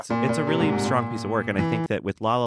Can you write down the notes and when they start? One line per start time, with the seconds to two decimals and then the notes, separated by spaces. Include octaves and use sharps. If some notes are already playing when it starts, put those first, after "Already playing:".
0.10 A#2
0.29 A#2
0.47 C3
0.60 G#2
0.73 G#2
0.84 A#2
1.59 E3